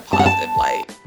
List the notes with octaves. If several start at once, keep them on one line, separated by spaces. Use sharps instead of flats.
A5
F#5
A5